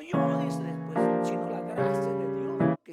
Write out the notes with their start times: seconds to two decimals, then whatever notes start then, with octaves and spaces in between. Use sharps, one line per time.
0.13 C#3 E3 A#3 C#4
0.96 F3 A#3 D4 G4 A#4
1.77 C#3 G3 C#4
2.59 C#3 E3 A#3 E4